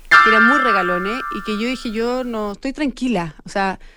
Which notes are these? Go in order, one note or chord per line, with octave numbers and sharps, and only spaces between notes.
D6 E6 F6 G6 A6 C7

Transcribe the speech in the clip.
que eran muy regalones y que yo dije yo no estoy tranquila, o sea,